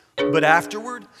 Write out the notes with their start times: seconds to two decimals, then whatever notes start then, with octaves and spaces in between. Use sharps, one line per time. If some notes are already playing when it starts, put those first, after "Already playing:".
0.18 D4 G#4 B4 C#5